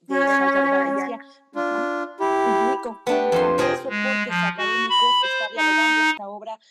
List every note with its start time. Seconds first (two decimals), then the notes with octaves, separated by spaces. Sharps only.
0.10 C#4
1.55 D4 F4
2.20 E4 G4
3.07 B3 D4 G4
3.32 F2 F3 C6
3.58 C3 F3 G#4 D#5 G5
3.89 G#3
4.29 F3
4.58 F#4
4.90 B5
5.22 C5
5.57 D#4